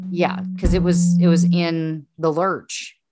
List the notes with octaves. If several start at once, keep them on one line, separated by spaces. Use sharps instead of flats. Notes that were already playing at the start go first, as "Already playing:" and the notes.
Already playing: F#3
F3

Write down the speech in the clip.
yeah, because it was it was in the lurch,